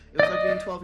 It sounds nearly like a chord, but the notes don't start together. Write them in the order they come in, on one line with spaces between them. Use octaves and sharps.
D5 D#5 D#6